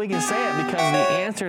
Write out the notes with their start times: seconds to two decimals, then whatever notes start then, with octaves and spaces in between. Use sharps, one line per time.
0.12 B3 G#4
0.27 G4
0.78 F#4 E5 F#5 G5
0.94 C#5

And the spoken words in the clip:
he can say it because the answer